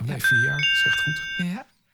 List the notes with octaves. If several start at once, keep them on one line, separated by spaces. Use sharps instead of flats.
G6
C#7 F7
G6